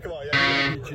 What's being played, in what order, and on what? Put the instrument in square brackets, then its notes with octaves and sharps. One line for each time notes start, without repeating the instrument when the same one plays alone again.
[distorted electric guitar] C#3